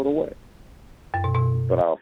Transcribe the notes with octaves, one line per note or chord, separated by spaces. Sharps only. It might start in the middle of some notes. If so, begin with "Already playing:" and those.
F#2
B2
B2